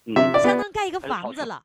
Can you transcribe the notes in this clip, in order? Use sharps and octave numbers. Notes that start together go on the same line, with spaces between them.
C3 E5
D5
B3